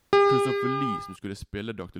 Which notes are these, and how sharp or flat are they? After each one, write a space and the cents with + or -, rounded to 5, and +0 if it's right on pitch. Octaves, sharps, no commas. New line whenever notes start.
G4 +40